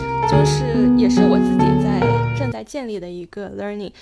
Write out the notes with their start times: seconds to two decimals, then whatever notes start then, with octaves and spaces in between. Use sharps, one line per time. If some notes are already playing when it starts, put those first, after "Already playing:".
Already playing: C2 C3 A#4
0.23 A4
0.32 D2 G#4
0.74 B3
1.17 F#3 G#4
1.59 D2 A4
2.01 A#2 A#4